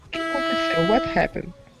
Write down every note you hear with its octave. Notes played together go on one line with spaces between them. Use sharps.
E4